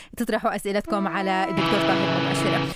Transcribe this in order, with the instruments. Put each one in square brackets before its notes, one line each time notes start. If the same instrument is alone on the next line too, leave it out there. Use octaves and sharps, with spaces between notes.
[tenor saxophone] E4
[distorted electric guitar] C#3 E3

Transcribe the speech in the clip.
تطرحوا أسئلتكم على الدكتور طاهر مباشرة.